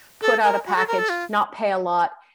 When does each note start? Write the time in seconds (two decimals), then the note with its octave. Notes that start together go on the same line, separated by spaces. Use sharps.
0.22 A4
0.44 A#4
0.66 F#4
0.76 A4
0.88 A#4
0.99 A4
1.09 F4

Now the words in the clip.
put out a package, not pay a lot,